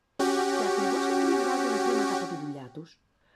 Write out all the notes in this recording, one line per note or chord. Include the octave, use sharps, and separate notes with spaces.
C#4 F#4 G4